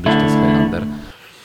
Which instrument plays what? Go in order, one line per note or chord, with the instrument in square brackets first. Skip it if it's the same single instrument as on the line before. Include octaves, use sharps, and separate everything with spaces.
[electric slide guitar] D3 A3 E4